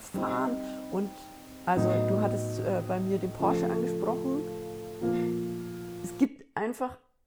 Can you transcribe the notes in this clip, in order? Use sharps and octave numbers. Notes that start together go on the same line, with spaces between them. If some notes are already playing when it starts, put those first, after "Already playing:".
G3 C4 D#4
A2 F#3 B3 D#4
C#3 F3 A3
A#2 F3 A#3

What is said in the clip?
fahren und also du hattest äh, bei mir den Porsche angesprochen. Es gibt einfach